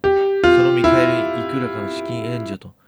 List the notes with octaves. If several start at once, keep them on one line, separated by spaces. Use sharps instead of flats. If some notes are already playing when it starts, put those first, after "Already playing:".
G4
F4
E4